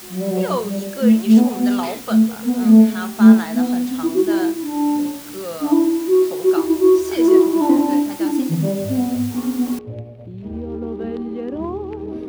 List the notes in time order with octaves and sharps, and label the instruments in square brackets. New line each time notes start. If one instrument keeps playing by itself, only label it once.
[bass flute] F#3
G3
F#3
G3
A3
A3
B3
A3
B3
A3
A3
B3
C4
E4
F#4
E4
D4
D4
E4
F#4
F#4
E4
E4
F#4
E4
F#4
E4
E4
D4
C4
D4
E4
D4
C4
E3
G3
C4
B3
B3
C4
B3